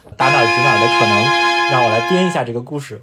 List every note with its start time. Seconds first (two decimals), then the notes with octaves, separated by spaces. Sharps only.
0.20 F4 G#5